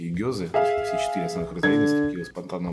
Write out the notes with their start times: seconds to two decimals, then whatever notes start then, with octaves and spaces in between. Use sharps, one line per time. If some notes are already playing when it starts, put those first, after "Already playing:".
0.54 G#4 E5 F5
1.63 D3 G#6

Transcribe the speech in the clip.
и гёзы, то есть это все четыре основных разновидности пива спонтанного